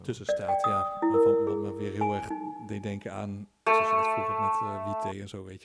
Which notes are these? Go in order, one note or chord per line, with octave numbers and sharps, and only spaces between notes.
D5
G5
D#6
E4
A#4
G#4
G#5
D#4
A3